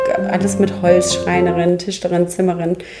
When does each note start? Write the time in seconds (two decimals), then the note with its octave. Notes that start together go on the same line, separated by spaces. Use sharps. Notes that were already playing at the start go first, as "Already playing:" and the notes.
Already playing: C5
0.17 G3
0.40 G2
0.64 G2
0.86 F2 D5
1.10 F2 C5
1.34 F2 A4
1.49 F4